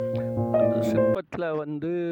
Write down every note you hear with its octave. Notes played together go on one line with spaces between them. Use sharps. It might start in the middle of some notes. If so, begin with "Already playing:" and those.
Already playing: A#2 C5
A#2
A#2
D#5
A2 D5
A2
C5